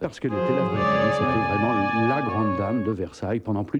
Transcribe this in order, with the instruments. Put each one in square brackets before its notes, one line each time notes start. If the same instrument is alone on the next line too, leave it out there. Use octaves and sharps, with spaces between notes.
[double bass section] F3 F#3 [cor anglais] G#4 [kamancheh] C5
[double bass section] C#2 [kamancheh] C#5 D5
[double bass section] F2 C3 [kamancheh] D5 [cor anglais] G#5
[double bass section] A#2
[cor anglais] C#5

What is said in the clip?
Parce qu'elle était la vraie reine, c'était vraiment la grande dame de Versailles pendant plus